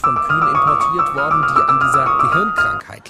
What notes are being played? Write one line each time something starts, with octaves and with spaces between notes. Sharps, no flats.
D6 E6
D6 E6
D#6 F6
D6 E6
C#6 D#6
D6 E6
C#6 D#6
D6 E6
D#6 F6
D6 E6
D#6 F6
D6 E6
D6 E6
D#6 F6
D6 E6
C#6 D#6
D6 E6
D#6 F6
D#6 F6